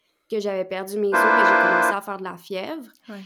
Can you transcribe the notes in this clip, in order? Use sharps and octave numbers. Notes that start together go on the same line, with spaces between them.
A#3 D4 E4 F4 B4 C5